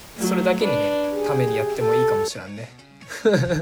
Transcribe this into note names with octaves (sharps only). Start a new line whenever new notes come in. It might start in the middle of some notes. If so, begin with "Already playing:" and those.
F#3 A3
D4 B4
G4 G#4
A4